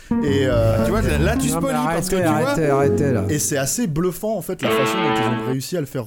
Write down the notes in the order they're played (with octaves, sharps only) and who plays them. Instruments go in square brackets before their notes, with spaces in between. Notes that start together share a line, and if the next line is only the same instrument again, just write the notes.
[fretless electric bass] A#3
G2
G#1
A3
G1
D2
C4
[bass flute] F#3
[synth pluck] A#2 D#4 [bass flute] E5
[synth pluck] C4 E4 [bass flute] G#4
[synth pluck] G2 F#3 A#3
[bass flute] G3
[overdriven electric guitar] A2 A3